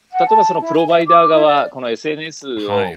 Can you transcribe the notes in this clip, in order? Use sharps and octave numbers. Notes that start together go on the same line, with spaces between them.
F#5
A5
E4
G#5
E5
D6
E4
D5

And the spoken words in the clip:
例えばそのプロバイダー側、この SNS を